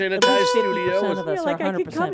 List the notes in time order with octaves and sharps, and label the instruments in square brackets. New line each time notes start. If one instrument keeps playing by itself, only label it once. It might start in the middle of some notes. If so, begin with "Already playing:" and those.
[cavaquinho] B4